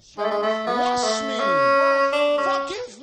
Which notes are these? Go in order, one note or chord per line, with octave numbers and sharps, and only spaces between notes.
G#3
A3
G#3
A3
B3
A3
C#4
D4
C#4